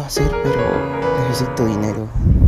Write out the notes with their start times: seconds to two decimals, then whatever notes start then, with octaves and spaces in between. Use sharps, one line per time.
0.16 E2 G#4
0.33 A#4
0.45 C#3 B4
0.59 C#5
0.73 C#3
0.93 A#4
1.02 E2 B4
1.29 C#3
1.59 E2